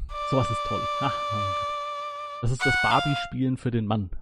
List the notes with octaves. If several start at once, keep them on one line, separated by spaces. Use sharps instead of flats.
D5
F#5
F5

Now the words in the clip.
Sowas ist toll. Ach, oh mein Gott. Das ist das Barbie-Spielen für den Mann.